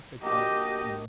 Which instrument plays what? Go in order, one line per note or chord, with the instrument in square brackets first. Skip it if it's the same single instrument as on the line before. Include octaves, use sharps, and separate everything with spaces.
[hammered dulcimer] A#3 D4 F#4 [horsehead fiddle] G4 D#5